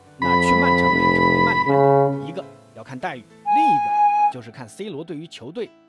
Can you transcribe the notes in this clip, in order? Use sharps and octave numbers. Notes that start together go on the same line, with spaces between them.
F2 B5
F1
C#3
G#5